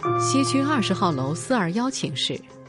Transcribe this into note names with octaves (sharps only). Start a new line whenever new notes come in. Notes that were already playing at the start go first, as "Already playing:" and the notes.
A#2 F4 D6